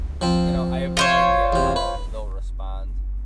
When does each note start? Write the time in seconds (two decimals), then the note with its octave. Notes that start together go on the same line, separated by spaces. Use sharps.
0.21 F3 C4
0.97 F4 C5 C#5
1.52 E2 C3
1.76 B4